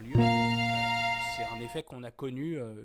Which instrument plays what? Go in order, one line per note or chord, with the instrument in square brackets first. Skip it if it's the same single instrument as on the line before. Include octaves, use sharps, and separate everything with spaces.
[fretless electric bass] A#2 A#3 [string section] F5 A#5